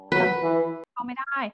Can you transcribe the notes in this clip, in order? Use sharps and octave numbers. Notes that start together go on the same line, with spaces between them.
F#3 B4
E3